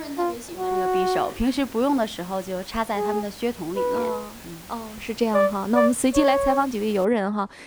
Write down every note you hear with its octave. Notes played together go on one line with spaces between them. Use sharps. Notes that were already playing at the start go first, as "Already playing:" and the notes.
F4
F#4
G#4
B4
D5
D5
C#5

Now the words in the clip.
人特别喜欢这个匕首，平时不用的时候就插在他们的靴筒里面。哦，哦，是这样哈。那我们随机来采访几位游人哈。